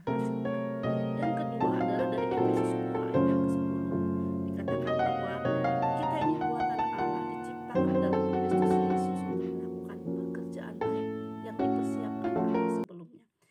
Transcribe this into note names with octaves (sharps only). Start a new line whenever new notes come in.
C3 F#3 A3 C4 F#4 A#4
C#5
C3 F#3 A3 C4 F#4 D#5
F5
A#2 F#3 C4 D#4 A5
F5
C5
A#4
F#4
A#2 F#3 C4 D#4 A4
A4
A4
F#2 C#3 A3 C#4 F4 C5
F#2 C#3 A3 C#4 F4
C3 F#3 A#3 D#4 F#4 C#5
D#5
F#5
F5
C3 F#3 A#3 D#4 F#4 C#5
F5
A5
A#5
D#3 A#3 F4 A5
F#5
F#5
A5
D#3 A#3 F4 F#5
F#2 D#3 F#3 C4 C5
C5
A4
F#4
F#2 D#3 F#3 C4 F#4
A4
F#4
F#4
F3 A#3 C#4 F#4
F3 A#3 C#4 F#4
A2 A3 C#4 A4
A2 A3 C#4 F#4
F4
F3 A3 C#4 F4 F#4
A#4